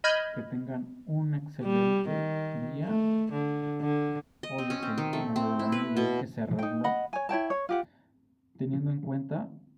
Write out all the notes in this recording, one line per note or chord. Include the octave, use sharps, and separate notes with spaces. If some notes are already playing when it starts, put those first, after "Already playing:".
D#5 B5 F6 G6 G#6
G3
D#3
A3
D3
D3
D#5
C4
C#4
C4
D#3
A3
C4
E4
B4
B2
D#4 G5
D#5 F#5 B5
C#5 G#5
E4 C#5 G5 A5
C#5
F4 G4 F#5